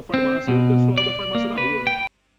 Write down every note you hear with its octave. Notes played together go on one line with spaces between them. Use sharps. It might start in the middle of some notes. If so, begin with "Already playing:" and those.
C4
B2
D5
A#3
B4
G5